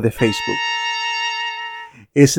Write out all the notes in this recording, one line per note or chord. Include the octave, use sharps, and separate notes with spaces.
A4 A#5